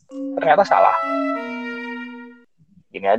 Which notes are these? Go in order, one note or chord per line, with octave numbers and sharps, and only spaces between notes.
C#4 C5
C4
C#5 E5 G#5
C#4 D#5
B3 A#4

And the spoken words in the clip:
ternyata salah. Ini